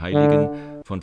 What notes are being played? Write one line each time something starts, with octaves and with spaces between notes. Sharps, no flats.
D3